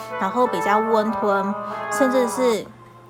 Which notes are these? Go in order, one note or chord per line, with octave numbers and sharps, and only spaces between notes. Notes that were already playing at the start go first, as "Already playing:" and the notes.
Already playing: A3
B4
G3 A4
G3
A3
G#3
G3
G#3
G3
G#3
A3 G#4
G#3
G3
G3
F#3